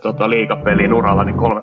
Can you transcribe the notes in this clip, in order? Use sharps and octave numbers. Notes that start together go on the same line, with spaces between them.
D3
A1 D#2 A#2 F3 G3
B1 F2 A#2 C#3 G3